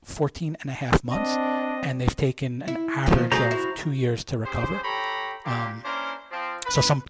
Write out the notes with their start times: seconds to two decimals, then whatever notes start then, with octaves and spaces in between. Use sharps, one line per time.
1.11 C4 D4 D#5
2.68 E4
3.06 A#2 D#3 F3
3.32 G3 A3 F#4 G#4 C5 A#5
3.51 E4
4.45 C#4 G4 G#4 C5
4.84 G4 A4 C#5 G5 A#5 B5
5.45 A#2 G4
5.85 A#3 C#4 D4 E4 A#4 C5
6.31 F3 C4
6.66 B4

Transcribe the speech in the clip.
14 and a half months, and they've taken an average of two years to recover. Um, so some